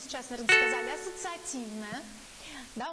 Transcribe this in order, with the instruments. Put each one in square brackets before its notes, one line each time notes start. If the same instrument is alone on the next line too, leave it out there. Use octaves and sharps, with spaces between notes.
[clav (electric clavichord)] F#4 A4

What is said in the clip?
сейчас, наверное, сказали, ассоциативное, да,